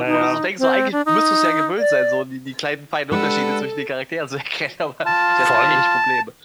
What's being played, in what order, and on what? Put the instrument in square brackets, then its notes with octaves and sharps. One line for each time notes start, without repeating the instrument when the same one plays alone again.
[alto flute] D#4
C4
D4
D#4
D5
[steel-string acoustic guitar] G#3 D4 G4 [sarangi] A4 [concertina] B4 F#5 E6
[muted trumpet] F4 [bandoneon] A5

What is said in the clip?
Ja, wo du so denkst, so eigentlich müsstest du es ja gewöhnt sein, so die, die, kleinen feinen Unterschiede zwischen den Charakteren zu erkennen, aber ich hatte allem, echt Probleme.